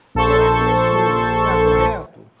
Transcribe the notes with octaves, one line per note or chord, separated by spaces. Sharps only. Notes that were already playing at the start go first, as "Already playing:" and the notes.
A#1 A4 C5 C#6